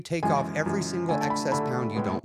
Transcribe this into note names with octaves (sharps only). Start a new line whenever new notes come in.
F#2 E3 G#3 G#5
F#2 E3 G#3
D3 A3 D4 G#5
A5
B5
D3 A3 D4 B5
A2 G#3 B3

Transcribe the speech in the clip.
take off every single excess pound you don't